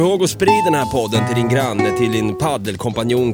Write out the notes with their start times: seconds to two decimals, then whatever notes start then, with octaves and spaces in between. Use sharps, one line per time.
0.48 A5
1.15 B2
1.79 F#4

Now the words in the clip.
ihåg att sprida den här podden till din granne, till din paddelkompanjon